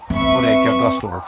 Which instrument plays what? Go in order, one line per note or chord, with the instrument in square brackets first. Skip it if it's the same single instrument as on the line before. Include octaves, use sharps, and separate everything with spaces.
[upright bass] C4 [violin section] B4 E5 C#6